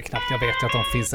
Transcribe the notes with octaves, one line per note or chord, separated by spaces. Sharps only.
B4
C5
C#5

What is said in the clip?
knappt, jag vet ju att de finns